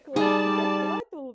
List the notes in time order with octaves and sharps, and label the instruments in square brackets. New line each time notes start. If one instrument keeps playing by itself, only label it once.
[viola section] G3 D5 A5 [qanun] D#4 G#4